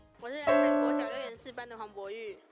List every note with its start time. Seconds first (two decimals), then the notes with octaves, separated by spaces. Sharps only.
0.47 D4 C5 C#5 E5